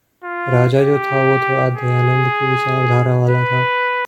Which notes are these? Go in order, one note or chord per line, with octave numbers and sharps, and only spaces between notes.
F4
G4
G#4
B4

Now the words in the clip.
राजा जो था, वो थोड़ा दयानंद की विचारधारा वाला था।